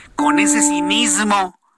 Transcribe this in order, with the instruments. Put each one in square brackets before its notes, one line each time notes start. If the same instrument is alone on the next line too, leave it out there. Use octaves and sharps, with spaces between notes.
[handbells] D4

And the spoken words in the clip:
Con ese cinismo